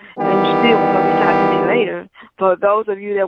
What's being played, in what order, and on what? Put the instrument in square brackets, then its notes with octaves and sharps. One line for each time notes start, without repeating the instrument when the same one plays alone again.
[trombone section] D#3 E3 G3 B3 G4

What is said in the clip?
and you still want to reach out to me later, for those of you that